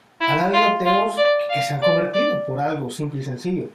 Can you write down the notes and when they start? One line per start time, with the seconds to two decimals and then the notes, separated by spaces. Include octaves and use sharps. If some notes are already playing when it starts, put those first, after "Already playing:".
0.21 E4
0.53 F4
0.85 F4
1.17 D5
1.50 F5
1.82 D5
2.14 D5